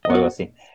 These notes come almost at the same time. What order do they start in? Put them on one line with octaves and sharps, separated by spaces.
D#5 B3 F#4